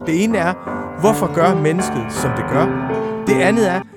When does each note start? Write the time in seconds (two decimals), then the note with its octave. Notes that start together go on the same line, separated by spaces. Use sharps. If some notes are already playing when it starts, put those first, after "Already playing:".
Already playing: G1
0.30 F2
0.67 G1
1.05 D3
1.41 G3
1.79 D2
2.16 E1
2.53 C3
2.89 A3
3.27 C3